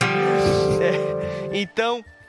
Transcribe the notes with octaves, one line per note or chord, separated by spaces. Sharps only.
D3 F3 G3 G4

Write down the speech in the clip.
É, então,